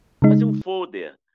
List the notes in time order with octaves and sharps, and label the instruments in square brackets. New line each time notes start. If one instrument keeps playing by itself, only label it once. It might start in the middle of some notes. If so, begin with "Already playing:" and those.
[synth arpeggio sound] C#3 G#3 D#4